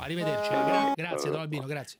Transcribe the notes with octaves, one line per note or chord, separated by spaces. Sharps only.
G#3
C#4
C#6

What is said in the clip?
Arrivederci. Eh, gra- grazie, Don Albino, grazie.